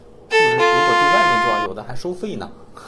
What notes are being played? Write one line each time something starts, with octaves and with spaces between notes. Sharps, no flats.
A4
F4